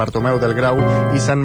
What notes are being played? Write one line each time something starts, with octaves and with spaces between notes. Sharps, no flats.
C#3 E3 G4
A#2 G#3 C4 F#4 C#5 C6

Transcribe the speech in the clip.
Bartomeu del Grau i Sant